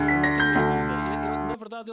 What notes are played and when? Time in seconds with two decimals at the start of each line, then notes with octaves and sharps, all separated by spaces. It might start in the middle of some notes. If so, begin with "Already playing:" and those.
Already playing: D2 D3
0.08 B6
0.23 A#6
0.40 G6
0.55 D2 D3